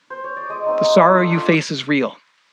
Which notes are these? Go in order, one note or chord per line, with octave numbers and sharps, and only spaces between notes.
C5
C#5
D5
G#3 D#5
C4 D#4
A#3
D4 F4
A3
D4 F4